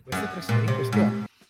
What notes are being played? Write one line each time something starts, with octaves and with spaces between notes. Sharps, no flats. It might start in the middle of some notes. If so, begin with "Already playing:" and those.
F#2
A#2
C3
G#2